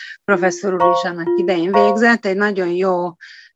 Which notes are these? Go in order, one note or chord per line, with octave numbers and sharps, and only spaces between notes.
F4
C5 F5 A#5 C#6
F4
C5 F5 A#5 C#6